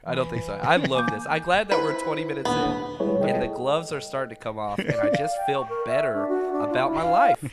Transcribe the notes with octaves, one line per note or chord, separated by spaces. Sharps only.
E3
A#3 G#5 D6 G6
E4 B4 C5
D#1 D3 B3
G3 G#3 E4 G#4 B4 C#5
A4 D#5 G5
D5
F5
G5
C#6
A#4
E5
D4
F#4
D4
F4
E4
F5